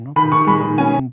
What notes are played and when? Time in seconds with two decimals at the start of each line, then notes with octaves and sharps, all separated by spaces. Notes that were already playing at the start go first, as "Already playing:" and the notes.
0.16 D#3 B5
0.32 D#3 C#6
0.47 G#3 B5
0.62 D#3
0.78 C#4 G#5